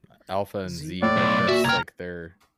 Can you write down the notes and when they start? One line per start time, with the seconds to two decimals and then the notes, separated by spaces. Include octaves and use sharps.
1.02 A2 D5
1.17 B1
1.49 A#2 F#4 E5
1.65 C2 G5 A#5 F6 G#6